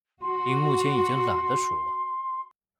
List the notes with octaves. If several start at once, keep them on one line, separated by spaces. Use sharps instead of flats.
F#4 C6